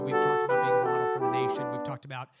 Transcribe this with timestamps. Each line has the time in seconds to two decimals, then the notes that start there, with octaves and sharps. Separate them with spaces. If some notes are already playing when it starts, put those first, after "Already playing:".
Already playing: D3 G3 B3
0.12 F#4 A4
0.48 C#3 E3 B3 G4 B4
0.83 F#4 A4
1.19 A2 F#3 B3 E4 G4
1.55 B3 D4